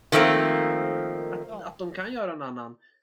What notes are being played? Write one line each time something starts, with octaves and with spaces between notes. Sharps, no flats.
D#3 F3 A3 A#3 C4